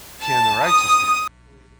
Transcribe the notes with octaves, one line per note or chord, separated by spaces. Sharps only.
A5
D#6